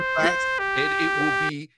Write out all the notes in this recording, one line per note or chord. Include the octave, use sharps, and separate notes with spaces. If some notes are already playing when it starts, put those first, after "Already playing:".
Already playing: C5
G4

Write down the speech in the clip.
is facts. and it will be